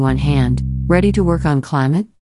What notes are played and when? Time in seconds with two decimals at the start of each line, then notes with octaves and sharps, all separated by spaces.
0.08 C2